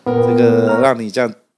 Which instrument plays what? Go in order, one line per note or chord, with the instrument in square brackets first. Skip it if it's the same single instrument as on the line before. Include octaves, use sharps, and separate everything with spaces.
[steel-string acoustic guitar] A#2 A#4 G5 [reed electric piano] B3
[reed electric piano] C#5 A#5 F6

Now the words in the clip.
这个让你这样